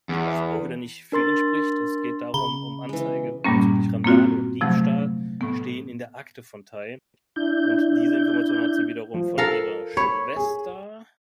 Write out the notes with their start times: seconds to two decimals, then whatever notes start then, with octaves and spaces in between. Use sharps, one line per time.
0.09 E2
1.12 D4 A#4 C6 A6
2.34 C#3 A#5 B5 G7
2.89 E3 G#3
3.45 G2 A#2 G3 A#3 C#4
4.05 A#3 C4 F4 F#4
4.61 C3 F3 F#3 A3
5.41 A2 B3
7.36 D4 E4 G6
9.14 F3
9.38 A4 A#4 F5
9.97 C#5 B5
10.36 G#4